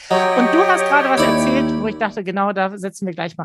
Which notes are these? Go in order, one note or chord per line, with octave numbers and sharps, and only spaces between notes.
F#3 G4 C#5 D#5
D#2 E4 D5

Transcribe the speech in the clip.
Und du hast gerade was erzählt, wo ich dachte, genau da setzen wir gleich mal